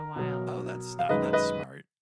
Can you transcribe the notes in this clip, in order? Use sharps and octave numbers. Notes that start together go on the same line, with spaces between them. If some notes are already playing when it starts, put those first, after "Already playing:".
Already playing: A#4
B2 F#3
F5
F#2 D#3 G#3 B4 D#5
B4 D#5